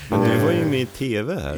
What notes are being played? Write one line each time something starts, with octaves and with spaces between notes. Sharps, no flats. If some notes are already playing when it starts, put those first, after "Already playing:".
G2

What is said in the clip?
Men du var ju Eh, med i tv här.